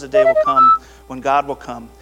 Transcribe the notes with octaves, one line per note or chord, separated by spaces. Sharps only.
D#5
E5
D#5
D6
E6